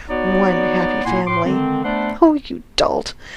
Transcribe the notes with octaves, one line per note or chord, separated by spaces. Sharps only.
B3 D#4 F#4 C#5 D5
A#2 A#3 E4 F#5 G#5 C6
A2 C6 D6
D3 D#3 G#3 C4
A3 B3 D4 C5 D5 F#5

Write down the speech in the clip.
One happy family. Oh, you dolt,